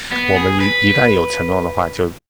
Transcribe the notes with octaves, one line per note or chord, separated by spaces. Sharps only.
B3
G#4
B4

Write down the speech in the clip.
我们一旦有承诺的话，就